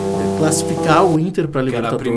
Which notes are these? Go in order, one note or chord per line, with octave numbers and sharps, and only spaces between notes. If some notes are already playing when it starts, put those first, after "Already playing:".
Already playing: G2 E3
G2
E3
E3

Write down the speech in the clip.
eh, classificar o Inter para a Que era a Libertadores.